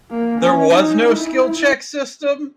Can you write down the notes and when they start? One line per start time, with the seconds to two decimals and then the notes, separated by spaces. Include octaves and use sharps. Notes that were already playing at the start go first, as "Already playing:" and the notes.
0.10 A#3
0.41 C#4
0.72 D#4
1.04 E4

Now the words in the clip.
there was no skill check system,